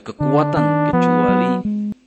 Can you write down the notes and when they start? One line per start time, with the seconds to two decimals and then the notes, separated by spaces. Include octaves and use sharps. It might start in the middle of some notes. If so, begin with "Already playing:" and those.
0.20 D3 D4
0.56 D#3 D4
0.93 F3 B3
1.28 F#3
1.65 G#3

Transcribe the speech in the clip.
kekuatan kecuali